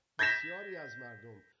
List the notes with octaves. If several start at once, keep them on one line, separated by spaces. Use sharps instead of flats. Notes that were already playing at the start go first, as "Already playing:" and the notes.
G6 G#6 A#6 B6 E7